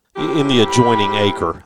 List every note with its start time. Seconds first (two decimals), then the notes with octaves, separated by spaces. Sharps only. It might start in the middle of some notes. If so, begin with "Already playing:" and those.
0.17 A2 C3 G4
0.65 B5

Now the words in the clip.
in the adjoining acre.